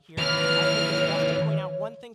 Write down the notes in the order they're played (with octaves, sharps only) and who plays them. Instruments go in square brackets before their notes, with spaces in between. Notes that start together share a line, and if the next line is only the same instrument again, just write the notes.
[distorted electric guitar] D#2 B4 [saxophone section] E3 [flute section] C#5 [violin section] F6